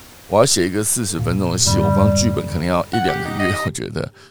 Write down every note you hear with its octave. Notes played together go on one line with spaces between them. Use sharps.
D1 A#2
F2 G#2 D3 G3
F#5
G4
D#4
D#5
D#5